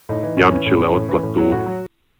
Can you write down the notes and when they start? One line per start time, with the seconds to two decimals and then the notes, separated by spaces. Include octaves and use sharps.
0.09 A2 D#4
0.23 E3
0.37 A2 C#4
0.52 E3
0.66 A2
0.80 E3
0.95 A2
1.09 E3
1.23 A2
1.38 F#3
1.52 A2 F#4
1.66 F#3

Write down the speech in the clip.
jamčile otplatu